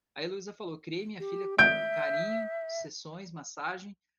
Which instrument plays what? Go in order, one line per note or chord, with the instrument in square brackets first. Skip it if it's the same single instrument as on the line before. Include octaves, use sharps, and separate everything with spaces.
[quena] G4
[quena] E5 [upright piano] G6 D7